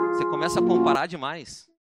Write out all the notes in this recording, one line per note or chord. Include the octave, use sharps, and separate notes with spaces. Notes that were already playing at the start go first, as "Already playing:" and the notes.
Already playing: F4 G#4
A#2 F#3 A#3 F4
F#4
C#4 F4